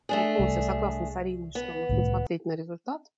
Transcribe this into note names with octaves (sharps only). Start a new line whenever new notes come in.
A3 D4 G#4
C2
B3
C2 A2 D#3